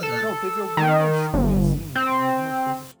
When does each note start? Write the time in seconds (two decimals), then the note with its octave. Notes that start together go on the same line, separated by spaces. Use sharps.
0.03 A4
0.77 D#3
1.34 G1
1.95 C4